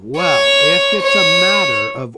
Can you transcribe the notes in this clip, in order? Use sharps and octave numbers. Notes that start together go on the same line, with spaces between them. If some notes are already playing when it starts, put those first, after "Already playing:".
C#5
C#5